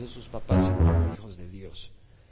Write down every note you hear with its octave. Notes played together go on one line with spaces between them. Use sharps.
F#2
E2